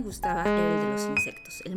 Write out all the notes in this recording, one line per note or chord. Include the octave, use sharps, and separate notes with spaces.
G#5
G#3
D#7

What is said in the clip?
gustaba era el de los insectos, el